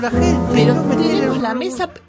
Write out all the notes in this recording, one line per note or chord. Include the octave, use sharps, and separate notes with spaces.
E2 F3 G#3 B3
D3 F#3 G#3 B3
D#3 A3 A#3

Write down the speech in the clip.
la gente, Pero no me tenemos un- la mesa